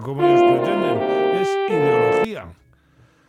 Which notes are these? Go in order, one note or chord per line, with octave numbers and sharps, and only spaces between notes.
D2 C3 D#3 G3 A#3 F4
F4
G4
D2 D3 F3 A#3 A4